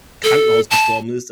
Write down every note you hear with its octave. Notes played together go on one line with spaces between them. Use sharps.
A4
A5